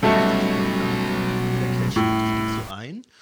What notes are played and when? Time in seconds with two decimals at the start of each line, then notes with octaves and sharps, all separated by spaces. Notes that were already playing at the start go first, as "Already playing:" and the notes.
0.03 B2 F#3 G3 A3 C#4 D#4 F#4 A4
1.96 A2